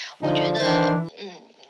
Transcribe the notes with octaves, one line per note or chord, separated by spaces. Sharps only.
D3 F3 D#4
D#3 E3 D4 C5